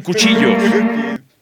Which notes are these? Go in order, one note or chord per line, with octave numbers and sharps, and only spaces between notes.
G3 A3 A#3